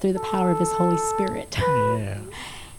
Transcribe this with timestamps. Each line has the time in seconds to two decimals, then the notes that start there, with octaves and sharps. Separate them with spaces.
0.17 A4
1.61 B4